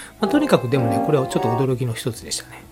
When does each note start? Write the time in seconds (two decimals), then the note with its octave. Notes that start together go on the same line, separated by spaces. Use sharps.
0.22 D#2 D3 E3 A3 G4 G#5
0.34 C5
0.70 F3 G3 A#3 C4 C#4
1.02 F4
1.31 D#4 F#4 G4 C#5 A#5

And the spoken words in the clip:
まあ、とにかくでもね、これはちょっと驚きの一つでしたね。